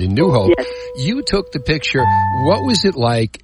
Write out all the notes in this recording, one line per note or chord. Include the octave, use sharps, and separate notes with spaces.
B4
G2 A5 A6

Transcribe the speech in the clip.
in New Hope. You took the picture. What was it like?